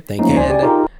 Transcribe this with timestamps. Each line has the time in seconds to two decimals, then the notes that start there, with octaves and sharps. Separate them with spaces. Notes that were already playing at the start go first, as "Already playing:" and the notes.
0.19 F3 A3 A#3 C#4 D#4
0.35 C#2 C5 D5 G#5
0.50 G4 D5 G#5
0.63 D#4 F4 G4 G#4 A#4